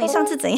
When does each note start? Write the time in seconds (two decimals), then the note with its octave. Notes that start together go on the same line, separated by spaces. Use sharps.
0.01 E4
0.07 C#4
0.13 G#4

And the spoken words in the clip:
你上次怎样？